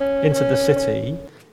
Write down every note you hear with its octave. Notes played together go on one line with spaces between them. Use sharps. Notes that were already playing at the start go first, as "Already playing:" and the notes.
Already playing: C#4
C#4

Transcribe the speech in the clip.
into the city,